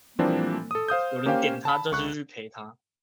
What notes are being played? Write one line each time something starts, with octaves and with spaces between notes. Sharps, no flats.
E3 F3 G3 A#3 C4 D4
A4 D#6
C5 F5 D#6 G6
A#3 C#4 G4 C5 F5 G5
A5 B5
C#2 C#6 F#6